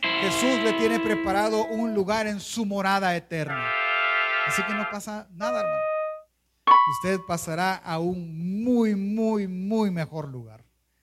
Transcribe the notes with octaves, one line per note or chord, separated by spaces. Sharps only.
E4 C5
F4 G4 A4 C5 E5 F5
D#5
B5 C#6